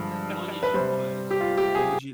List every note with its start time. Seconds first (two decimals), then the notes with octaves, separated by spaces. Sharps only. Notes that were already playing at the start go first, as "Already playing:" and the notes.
Already playing: G2 D3 F3 G#3
0.63 B4
0.74 C3 G3 C5
1.30 G4
1.41 F4
1.57 G4
1.75 G#4